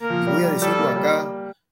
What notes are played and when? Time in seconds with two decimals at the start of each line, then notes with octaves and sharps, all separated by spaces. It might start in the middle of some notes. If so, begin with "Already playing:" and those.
Already playing: A#3 A#4
0.10 F3
0.27 G3
0.44 G3
0.62 G3 A4
0.79 A#3
0.96 G3